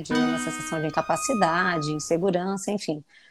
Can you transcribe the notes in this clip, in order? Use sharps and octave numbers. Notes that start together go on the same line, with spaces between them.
B3 D#4 F#5
D#6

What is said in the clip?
De uma sensação de incapacidade, insegurança, enfim.